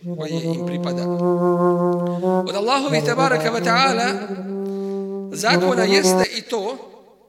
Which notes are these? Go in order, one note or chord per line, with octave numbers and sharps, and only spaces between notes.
F3
D#3
E3
E3
F3
F#3
D#3
D3
E3
D#3
E3
F3
F#3
G3
G#3
G3
F#3
G3
F3
F#3
F#3
G3
F#3